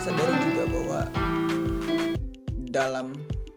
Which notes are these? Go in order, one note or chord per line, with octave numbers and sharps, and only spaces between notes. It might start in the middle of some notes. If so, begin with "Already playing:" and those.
Already playing: B2 F#3 F#4
A3
B3
C4
D4
E4
A2 E3 G3
E4